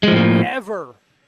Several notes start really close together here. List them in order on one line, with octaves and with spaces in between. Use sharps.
G#3 F3 A2 A#3